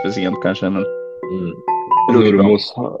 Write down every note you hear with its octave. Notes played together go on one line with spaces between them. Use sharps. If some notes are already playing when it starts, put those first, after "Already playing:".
Already playing: B4 G5
F#4
B4
F#4
F#4 A5
B5
A5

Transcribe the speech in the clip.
för sent kanske, men Mm. Nurmos,